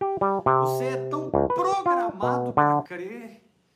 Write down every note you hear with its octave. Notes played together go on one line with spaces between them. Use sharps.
G4
G3
C3
C#2
B4
F4
B2
D3